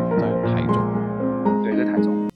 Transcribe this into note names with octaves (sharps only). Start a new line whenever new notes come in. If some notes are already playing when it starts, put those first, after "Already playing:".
Already playing: A#1 C5
A#4
A#1
C5
A#2
G#3 C6
G#3
C4
G#3 A#5
D#4
G#3